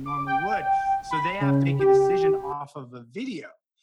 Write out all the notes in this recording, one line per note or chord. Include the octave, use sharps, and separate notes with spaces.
D6
G5
B5
C#3
G4